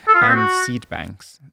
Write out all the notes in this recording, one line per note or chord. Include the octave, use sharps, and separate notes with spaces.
A4
F4
B3
C4
F#4